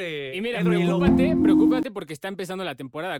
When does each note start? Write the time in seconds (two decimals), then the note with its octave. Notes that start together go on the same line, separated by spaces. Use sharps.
0.56 F3
1.07 C4
1.38 D#4